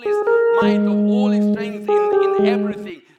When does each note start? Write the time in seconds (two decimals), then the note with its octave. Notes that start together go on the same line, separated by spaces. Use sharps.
0.05 G#4
0.27 A#4
0.62 G#3
1.88 G#4
2.13 G4
2.39 G#3